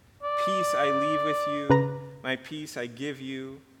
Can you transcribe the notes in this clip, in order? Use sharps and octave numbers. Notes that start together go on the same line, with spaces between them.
D5
C#3 B4 A#5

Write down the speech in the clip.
Peace I leave with you, my peace I give you.